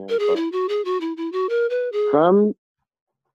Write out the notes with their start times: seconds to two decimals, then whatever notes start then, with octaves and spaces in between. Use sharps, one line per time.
0.09 A#4
0.19 G#4
0.36 E4
0.52 F#4
0.69 G#4
0.85 F#4
1.01 E4
1.17 E4
1.32 F#4
1.49 A#4
1.70 B4
1.92 G#4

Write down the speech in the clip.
Yeah, but fam,